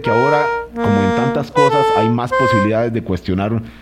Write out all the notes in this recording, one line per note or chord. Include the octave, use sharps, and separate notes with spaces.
A#4
A#3
B4
A4
C5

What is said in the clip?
que ahora, como en tantas cosas, hay más posibilidades de cuestionar